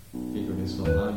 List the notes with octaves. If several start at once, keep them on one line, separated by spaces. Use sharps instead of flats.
B1
D#2 B4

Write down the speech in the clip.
figure this all out.